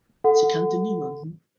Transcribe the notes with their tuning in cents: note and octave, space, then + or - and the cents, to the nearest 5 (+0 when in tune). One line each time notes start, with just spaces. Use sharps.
A4 +0 F#5 +0 C6 -45